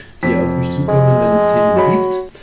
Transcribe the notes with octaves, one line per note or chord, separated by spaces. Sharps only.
F2 B6
G#3
F#4 C#5 B5